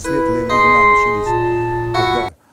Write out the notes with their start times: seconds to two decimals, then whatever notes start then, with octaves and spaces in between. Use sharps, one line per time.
0.05 E4 B4
0.50 D#4 G#4 C6
1.26 A#2 A5
1.94 E4 F#4 C#6